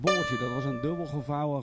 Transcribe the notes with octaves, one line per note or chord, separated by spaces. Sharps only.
D5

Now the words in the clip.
boordje. Dat was een dubbel gevouwen,